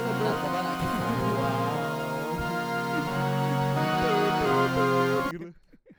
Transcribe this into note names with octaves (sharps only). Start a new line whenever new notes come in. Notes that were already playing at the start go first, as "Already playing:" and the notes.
Already playing: C3 F#3 A#3 F4
F3 C4 D#4 F#4
A#2 F3 G#3 C4
D#3 A#3 F4
F3 A#3 F4
C#3 F#3 A#3
D#3 F#3 A#3 D#4 F#4
C3 F3 C4 F4
C#4 F4